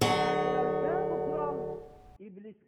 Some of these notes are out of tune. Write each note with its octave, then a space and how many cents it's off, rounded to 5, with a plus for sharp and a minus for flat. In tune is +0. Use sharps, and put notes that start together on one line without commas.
D3 +40 F#3 +0 G#4 +0